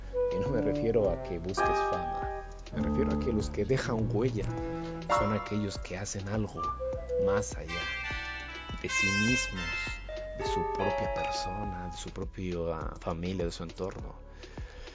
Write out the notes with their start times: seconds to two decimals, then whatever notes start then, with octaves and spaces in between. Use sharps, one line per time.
0.14 B4
0.51 D3
0.97 C3
1.57 G4 D#5 G#5
2.72 D2
3.81 A#1
4.43 E3
5.09 D5 F5 A#5 B5 C#6 E6
6.57 D6
6.80 C5
6.96 E5
7.08 B4
7.68 G4 C5
8.04 D4 G4 F#5 A5
8.47 E4
8.89 C5
9.55 D#4 E5 F5 A5 A#5 C6
10.09 D#5
10.40 G4 G#4 A5
10.79 C#5 E5 G#5 A#5
11.17 G#5 D#6